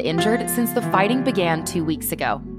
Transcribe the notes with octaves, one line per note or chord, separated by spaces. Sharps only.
G4
F3 F4
E3 E4
F3 F4
G3 G4